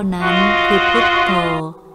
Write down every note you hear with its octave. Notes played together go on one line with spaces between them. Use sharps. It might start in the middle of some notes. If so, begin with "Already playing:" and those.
F4 F#4 D#5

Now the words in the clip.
นั้นคือพุทโธ